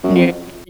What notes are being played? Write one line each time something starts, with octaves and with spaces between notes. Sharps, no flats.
F#2
F2